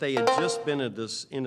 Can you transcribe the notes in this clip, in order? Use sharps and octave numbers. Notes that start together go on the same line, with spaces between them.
A#3
C4
A#3